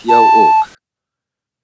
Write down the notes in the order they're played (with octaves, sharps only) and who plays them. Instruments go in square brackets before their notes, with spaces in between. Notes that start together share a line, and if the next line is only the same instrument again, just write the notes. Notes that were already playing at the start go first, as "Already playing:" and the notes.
[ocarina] A5